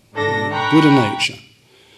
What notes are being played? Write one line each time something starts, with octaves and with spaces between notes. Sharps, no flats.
G#2 D4 A4 A#6
G5 A#5 B5 C#6 F#6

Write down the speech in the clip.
you know, Buddha nature.